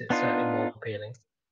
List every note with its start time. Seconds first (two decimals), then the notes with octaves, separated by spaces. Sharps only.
0.10 B3 D4 D#4 F4